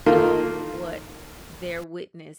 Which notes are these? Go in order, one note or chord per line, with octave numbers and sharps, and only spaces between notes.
D#3 A3 A#3 F4